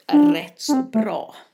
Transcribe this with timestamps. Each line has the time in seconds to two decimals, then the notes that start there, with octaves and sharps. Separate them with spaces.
0.13 D4
0.68 D4
0.73 C4
0.94 A3